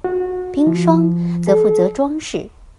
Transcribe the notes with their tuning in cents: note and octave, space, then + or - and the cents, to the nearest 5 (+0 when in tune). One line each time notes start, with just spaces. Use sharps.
F#4 -25
F3 -25
A4 -40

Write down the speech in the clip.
冰霜则负责装饰，